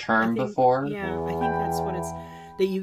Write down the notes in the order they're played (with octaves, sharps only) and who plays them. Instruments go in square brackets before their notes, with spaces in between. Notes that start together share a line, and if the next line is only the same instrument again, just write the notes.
[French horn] E2
[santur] G5 B5